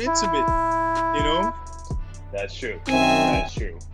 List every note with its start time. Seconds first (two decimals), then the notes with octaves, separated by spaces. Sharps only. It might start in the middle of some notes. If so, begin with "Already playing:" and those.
0.06 E4
2.89 F#2 D#3 C4 E5 G#5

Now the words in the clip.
intimate, you know? That's true. That's true.